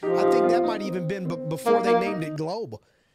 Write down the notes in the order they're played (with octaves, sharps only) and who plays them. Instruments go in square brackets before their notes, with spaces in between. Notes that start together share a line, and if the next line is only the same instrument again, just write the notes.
[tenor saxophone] F3 [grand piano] D#4 G4
[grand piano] D#4 G4
C4 F4
D#4
C4
C4
[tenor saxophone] A#3 [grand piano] D#4
[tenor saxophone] A#3
[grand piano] D#4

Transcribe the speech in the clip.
I think that might even been b- before they named it Globe